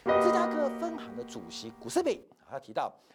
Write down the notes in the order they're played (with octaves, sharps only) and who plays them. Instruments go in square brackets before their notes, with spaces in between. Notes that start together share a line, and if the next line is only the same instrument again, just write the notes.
[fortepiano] A#3 F#4 G4 B4 D#5